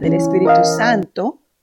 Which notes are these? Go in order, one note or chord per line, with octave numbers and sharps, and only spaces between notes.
E3 C#4
A#4 D#5 F5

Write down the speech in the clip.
del Espíritu Santo